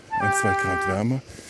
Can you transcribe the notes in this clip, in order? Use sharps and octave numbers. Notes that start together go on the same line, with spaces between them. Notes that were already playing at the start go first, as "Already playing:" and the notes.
A5
G4 G5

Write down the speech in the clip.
ein, zwei Grad wärmer,